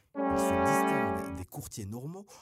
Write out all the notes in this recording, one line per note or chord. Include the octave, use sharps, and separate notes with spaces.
G3 A3 C#4